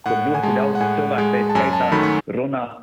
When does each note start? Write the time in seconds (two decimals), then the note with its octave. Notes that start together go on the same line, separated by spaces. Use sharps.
0.06 A2 F#5
0.35 G#5
0.43 G#3 A5
0.75 F#5
0.80 A2 G#5
1.18 G#3
1.50 A5
1.55 F#2 G#5
1.73 A5
1.92 D#3 F#3 A3 B5
2.03 C#6